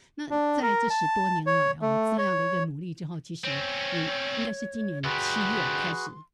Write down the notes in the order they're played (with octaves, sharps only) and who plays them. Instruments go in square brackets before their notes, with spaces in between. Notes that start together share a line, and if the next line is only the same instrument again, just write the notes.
[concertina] D4
A#4
A5
C#5
A3
C#5
[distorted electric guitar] C4 C#4 [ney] C#5
[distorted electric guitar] D2 G3 [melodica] F#4 G#4 B4 [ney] C6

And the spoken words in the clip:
那在这十多年来哦，这样的一个努力之后，其实你应该是今年七月开始